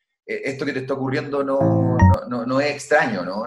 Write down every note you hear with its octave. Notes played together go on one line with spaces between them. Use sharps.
A1
F#2 A#5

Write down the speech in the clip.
eh, esto que te está ocurriendo no, no, no, es extraño, ¿no?